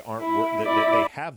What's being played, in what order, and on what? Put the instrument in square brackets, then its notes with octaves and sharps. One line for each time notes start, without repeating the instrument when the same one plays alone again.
[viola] E4
E4 D5